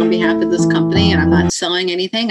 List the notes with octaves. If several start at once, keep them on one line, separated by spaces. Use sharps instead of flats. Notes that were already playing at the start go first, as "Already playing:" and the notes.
Already playing: A3
E4
E3
F2
F3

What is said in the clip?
on behalf of this company, and I'm not selling anything.